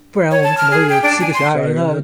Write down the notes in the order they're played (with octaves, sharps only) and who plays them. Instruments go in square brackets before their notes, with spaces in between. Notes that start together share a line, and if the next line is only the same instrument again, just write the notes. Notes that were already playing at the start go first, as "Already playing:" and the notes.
[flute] C#5
A5
F6
G#4
G5
D4
G#5
C6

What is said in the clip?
不然我们怎么会有七个小矮人啊？